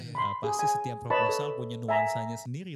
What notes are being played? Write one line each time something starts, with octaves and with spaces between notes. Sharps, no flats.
B5 C6
G#4
G#5
B4 C#5 D#5 A5 B5 C#6
A4
E5 G#5 A#5